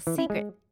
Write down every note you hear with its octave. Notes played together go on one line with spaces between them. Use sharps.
E3
E4
G#3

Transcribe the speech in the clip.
secret.